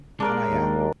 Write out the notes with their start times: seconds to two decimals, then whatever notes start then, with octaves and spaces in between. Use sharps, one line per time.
0.20 G#3 D4 A#4 D5
0.50 D#2